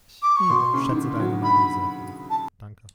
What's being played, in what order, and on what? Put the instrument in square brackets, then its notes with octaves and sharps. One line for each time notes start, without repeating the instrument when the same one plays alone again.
[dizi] D6
C#6
[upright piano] B2 [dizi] C6
[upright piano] C#3
D#3
D3
F#3
[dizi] B5
A5